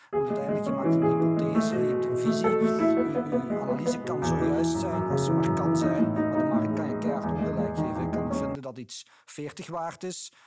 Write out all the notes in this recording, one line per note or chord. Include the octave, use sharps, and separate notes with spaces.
G#4
G#3
G#3
C#4
E3
G#4
E3
G#3
A3
B2
B2
B2
A3
A4
A3
E4
B3
B3
B3
G#3
B3
B3
B2
E2
E3
E3
F#2
F#2
C#3
E3
F#2
E3
D#4
A2
D#4
D#4
A2
G#3
G#3
G#3
E2
G#3
G#3
D#3
E2
G#3
C#4